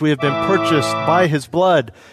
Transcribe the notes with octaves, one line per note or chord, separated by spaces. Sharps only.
A2 E3 E5 D6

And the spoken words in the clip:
We have been purchased by his blood.